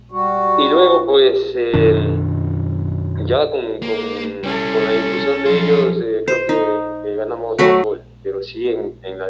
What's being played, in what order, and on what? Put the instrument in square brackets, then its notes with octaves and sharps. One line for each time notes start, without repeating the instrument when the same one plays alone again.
[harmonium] G3 F#4
[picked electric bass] F#2 B2 D#3 D4
[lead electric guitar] A#3
[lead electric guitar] G3 E4 [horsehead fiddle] C#4 A4
[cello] F3 F#3 [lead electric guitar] D#4 F4
[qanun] C5
D#4
F#3 A3 F#4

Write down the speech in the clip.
Y luego, pues, eh, ya con, con, con, la inclusión de ellos, creo que, ganamos más gol, pero sí en, en la